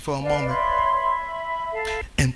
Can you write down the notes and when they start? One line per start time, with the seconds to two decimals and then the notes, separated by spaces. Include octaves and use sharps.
0.23 B4 D5 D#5 F5
0.48 C#5 E5 B5 C6
0.94 E5 B5
1.73 A4 F5 A5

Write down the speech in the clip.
for a moment and